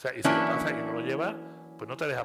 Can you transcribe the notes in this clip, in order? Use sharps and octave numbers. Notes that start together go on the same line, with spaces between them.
E3 F#3 A#3 C#4 D4 E4